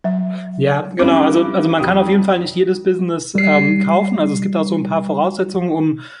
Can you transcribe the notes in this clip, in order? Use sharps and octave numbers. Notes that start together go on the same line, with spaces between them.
F#3 E5
G2 C4 C#4 E4 D6
F2 G4 D#6
G3 C7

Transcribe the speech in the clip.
Ja, genau. Also, also man kann auf jeden Fall nicht jedes Business ähm, kaufen. Also es gibt auch so ein paar Voraussetzungen, um